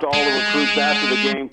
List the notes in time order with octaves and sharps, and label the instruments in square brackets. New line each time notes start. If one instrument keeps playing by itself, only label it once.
[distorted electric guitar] G#3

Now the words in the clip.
to all the recruits after the game